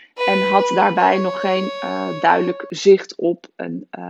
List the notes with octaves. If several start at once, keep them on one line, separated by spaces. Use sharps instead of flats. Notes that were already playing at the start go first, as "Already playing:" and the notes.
B4
B4
C#5